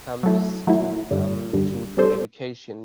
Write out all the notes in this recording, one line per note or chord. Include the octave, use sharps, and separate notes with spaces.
F#3 A3 E4
F#3 A3 E4
G2 D3 G3
G2 D3 G3
C3 G3 D4 A4 C5